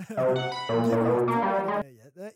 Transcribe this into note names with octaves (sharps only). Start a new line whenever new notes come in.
C3
F#5
B5
A#2
A#2
B2
A#3
G3
G#3